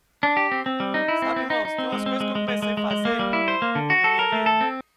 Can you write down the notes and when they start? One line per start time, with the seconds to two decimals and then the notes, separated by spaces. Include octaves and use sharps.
0.23 D4
0.37 G4
0.52 C4
0.66 C4
0.80 G3
0.94 D#4
1.08 E4
1.22 C4
1.36 C4
1.50 D#4
1.65 D#4
1.78 C4
1.92 G#3
2.06 C4
2.20 G#3
2.35 G#3
2.48 G#3
2.62 G#3
2.77 G#3
2.91 G#3
3.05 A#3
3.19 G3
3.33 E4
3.48 C5
3.62 A#3
3.75 D3
3.90 F#4
4.04 A4
4.19 A#4
4.32 A3
4.46 A4
4.61 C4